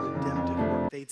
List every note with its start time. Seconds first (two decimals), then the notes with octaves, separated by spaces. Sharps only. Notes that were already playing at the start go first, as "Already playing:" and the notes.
Already playing: F#1 D6
0.15 F2 C#3
0.35 F2
0.57 C3 F3 A3 D4